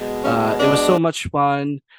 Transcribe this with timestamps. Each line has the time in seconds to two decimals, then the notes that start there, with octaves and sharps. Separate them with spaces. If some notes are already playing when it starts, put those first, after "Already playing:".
Already playing: B2 G#3
0.23 C#4
0.60 D4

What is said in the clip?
uh, it was so much fun.